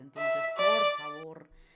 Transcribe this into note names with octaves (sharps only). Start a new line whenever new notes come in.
E5
D5